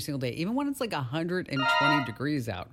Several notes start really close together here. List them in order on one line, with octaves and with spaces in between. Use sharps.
F6 D#5 A#5 F5 B5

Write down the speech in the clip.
single day, even when it's like 120 degrees out.